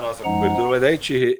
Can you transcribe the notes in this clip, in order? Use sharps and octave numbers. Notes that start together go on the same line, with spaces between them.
F#2 F3 G#3 D#4 F#5 A#5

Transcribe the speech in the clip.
nossa cobertura, mas a gente,